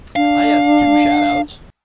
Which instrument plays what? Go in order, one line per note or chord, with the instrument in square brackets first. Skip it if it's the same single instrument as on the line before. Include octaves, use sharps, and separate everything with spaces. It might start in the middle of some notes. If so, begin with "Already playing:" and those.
[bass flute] D4 [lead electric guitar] F5